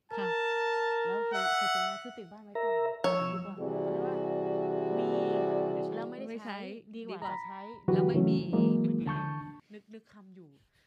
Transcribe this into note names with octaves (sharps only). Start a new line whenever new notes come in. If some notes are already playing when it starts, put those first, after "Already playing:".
A#4 A5
E5 F#5
A#4 E5 A#5
F3 C#5 E6
C3 E3 G3 F#4 G#4 D5
A#5 B5
D3 E3 F#3 F#4 G4 B4
C#3 E3 F#3 A3 C#4
E3 F#3 G#3 A#3
D3 A5 C#6 G6